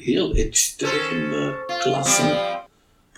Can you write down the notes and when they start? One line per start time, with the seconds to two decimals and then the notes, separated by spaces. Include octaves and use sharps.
0.83 C#4 A4 C5
1.69 F4
2.06 F3 G3 C4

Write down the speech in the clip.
heel extreme klassen.